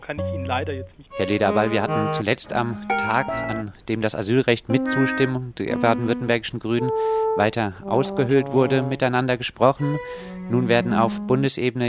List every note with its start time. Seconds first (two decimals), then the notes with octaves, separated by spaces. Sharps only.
0.18 F#2 C#5
1.11 C#5
1.42 G#3
1.87 D#3
2.44 G#3
2.90 A#4 G5
3.28 A#1 C#4 E5
4.70 C4
4.86 D#4
5.68 B3
6.80 A4
7.83 G3
8.30 C#3
9.79 B4
10.17 F#3
10.90 G#3